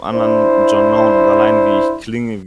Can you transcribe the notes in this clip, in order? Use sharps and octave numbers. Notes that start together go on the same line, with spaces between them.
D4 E4 C5